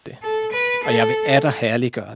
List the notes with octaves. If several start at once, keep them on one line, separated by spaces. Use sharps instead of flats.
A4
B4
A4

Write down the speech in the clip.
det, og jeg vil atter herliggøre